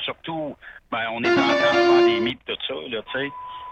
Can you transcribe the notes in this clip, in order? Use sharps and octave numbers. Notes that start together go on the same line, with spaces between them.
F4
C#4
D5
D5
F4